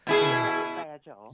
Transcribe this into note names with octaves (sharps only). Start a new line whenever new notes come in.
B2 E4 G#4